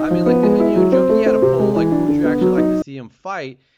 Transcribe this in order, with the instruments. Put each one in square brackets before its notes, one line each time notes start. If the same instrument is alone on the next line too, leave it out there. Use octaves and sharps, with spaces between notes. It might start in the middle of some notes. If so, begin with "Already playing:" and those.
Already playing: [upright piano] D#4
F3
B3
G#3
E4
F#3
C4
A3
C4
C3
G#3
E3
D4
D3
B3
F#3
D#4